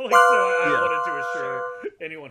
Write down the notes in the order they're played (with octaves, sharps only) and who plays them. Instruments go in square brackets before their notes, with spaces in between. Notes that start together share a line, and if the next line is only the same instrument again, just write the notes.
[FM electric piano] B4 F5 C6 D6 F6 F#6